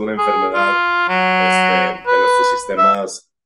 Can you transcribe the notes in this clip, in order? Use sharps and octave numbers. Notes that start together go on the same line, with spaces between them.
G#4
F4
F#3
B4
E5